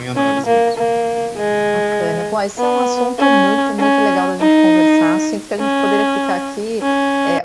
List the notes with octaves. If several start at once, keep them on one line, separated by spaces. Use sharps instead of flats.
C#4
A#3
A#3
G#3
B3
C#4
C#4
D#4
C#4
C#4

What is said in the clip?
em análise mesmo. Bacana. Bom, esse é um assunto muito, muito legal da gente conversar. Sinto que a gente poderia ficar aqui é,